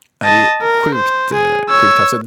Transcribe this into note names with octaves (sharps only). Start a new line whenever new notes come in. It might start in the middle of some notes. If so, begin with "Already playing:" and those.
D#5 A5
A#4
C5
G#4
C#5 E6